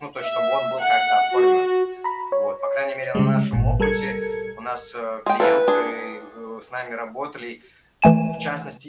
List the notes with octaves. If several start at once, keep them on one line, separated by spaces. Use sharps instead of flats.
E5
F#5
F#4
A#5 B5
C#5
C#3 G3 G#3
G#1 A#2
G3 A4 A#4 G#6 C#7
G#3 G5
E3 A#3 A4 B4
D4 G#4
E3 A3 G#5 E7